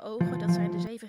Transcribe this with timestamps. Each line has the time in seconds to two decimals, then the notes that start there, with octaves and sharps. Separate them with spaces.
0.21 F3
0.48 F3